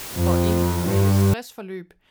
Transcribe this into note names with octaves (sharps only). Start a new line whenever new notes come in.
F2
G2